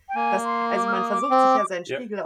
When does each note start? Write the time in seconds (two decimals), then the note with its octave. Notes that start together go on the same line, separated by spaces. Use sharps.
0.08 G5
0.15 A#3 G#5
0.45 C6
0.73 D6
0.88 F6
0.92 D#6
1.11 D6
1.31 C4